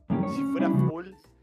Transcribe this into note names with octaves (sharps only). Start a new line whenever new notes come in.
F#2 A2 D#3 C#4 G4
C#5
C#4
G3 C#4 D4 E4 G4
C#3 F3 B3 F#4